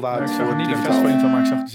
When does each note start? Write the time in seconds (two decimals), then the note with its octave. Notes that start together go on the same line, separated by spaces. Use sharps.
0.17 G2 D#3 G3 A#3 D4
0.88 A2 F3 A3 C4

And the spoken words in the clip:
waar Maar het ik zag voor niet bij 3 voor Festival 12. Info, maar ik zag dus